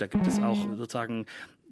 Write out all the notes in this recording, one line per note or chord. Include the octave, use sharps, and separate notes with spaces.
G#3
F#3
C4
G#3